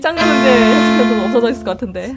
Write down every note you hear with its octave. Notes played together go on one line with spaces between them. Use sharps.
A3 F4